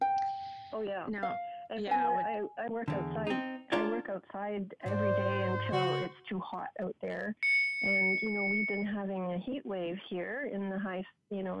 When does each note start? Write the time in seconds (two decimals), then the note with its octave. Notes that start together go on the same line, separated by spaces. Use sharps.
0.01 G5
1.23 F5
1.91 G#5
2.88 E2 D3
3.27 C4 D#4
3.72 D4 F4 A#4 C#5 D5
4.86 G#2 D4 F#4 C5 D5
5.72 C#3 F#4
7.43 C#7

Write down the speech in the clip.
Oh yeah. Now, and yeah, I, I work outside. I work outside every day until it's too hot out there, and you know we've been having a heat wave here in the high, you know,